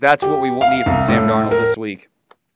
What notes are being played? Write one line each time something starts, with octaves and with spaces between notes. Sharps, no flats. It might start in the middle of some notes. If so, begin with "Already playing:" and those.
G4
F5
C2
A2
A#4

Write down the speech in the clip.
That's what we need from Sam Darnold this week.